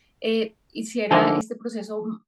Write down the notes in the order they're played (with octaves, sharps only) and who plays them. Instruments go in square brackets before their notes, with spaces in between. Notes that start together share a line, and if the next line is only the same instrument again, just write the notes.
[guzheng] D3 [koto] F3 G#3 A#3 [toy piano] D#4 E5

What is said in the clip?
eh, hiciera este proceso